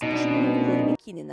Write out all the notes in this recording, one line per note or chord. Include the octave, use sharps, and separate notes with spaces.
B2 D#4
D4
C#4
C4
B3
A#3
D4
D#4